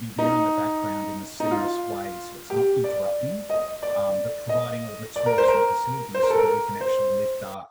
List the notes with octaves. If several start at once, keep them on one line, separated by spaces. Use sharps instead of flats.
D#4
D#4
F4
G4
D5
D#5
D5
D#5
D5
A#4
C5
A#4
C5
A#4
A4
A#4
C5